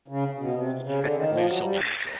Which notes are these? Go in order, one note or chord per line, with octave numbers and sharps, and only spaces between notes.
C#3
B2
C3
C#3
D3
D#3
F3
F#3
G3